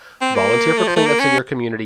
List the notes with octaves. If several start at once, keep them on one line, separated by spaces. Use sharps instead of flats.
C4
A#3
A3
F3
A3
A#3
C#4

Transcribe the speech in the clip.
Volunteer for cleanups in your community.